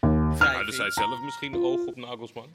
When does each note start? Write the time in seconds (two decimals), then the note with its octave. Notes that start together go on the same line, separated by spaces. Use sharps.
0.03 D#2
0.41 F6
0.97 A#5
1.53 F4